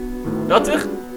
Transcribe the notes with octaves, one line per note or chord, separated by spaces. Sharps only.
D2 A2 D#3
G3 G#3 C#4 D4 F4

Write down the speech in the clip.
Dat er